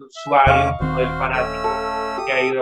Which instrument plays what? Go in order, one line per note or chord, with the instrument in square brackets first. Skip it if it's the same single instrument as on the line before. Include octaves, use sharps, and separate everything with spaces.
[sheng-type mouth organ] E5
[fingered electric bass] E2 C3 [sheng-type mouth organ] A3 C#4 D6 [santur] D#5 F5 C#6
[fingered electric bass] D#1 D#3 C4 [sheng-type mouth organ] F#4 C5
[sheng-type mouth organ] A3 C#4 E6
[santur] A4
[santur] G4 [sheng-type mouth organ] D#6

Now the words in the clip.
usuario o del fanático que ha ido